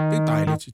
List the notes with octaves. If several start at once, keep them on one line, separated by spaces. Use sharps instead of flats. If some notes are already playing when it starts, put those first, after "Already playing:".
Already playing: D#3
D#3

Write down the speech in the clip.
Det er dejligt.